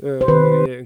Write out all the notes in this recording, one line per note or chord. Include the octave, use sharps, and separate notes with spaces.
C5
D#3 B4